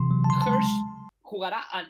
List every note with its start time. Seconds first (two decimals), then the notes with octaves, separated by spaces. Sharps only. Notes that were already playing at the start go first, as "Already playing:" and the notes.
Already playing: C3 E3 C6
0.11 F#3
0.24 A5
0.29 C#3 C6
0.42 A5
0.47 G#3
0.53 C6